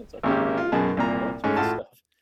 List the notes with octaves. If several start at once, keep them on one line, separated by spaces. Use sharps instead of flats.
G#1 C#3 A#3 C#4 G4
F4
F#2 B2 G#4 A5
C2 A#2 A#3 A#5
G#2 A3 C#4
A2 F4 F#4 A5